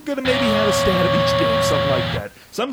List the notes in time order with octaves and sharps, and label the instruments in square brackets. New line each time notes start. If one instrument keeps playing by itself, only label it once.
[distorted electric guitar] E2 A#2 [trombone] C#5